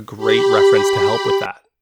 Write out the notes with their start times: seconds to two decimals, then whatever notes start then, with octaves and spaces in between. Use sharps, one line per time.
0.17 G4 B5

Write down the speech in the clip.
great reference to help with that.